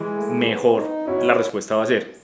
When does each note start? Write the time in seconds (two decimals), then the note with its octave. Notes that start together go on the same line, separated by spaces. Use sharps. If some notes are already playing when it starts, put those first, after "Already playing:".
Already playing: E3 G#3
0.17 A3
0.47 B3
0.77 D#4
1.07 C#4 E4 F#4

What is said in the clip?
mejor la respuesta va a ser.